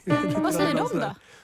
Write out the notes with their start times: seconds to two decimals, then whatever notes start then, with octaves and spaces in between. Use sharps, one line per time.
0.10 D4
0.35 D#4
0.59 D4